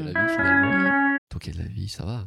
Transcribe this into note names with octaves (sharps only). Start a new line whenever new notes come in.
E4
C#4
C#5
C#4